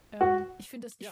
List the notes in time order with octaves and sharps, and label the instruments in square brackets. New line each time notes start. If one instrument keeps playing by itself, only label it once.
[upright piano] F#4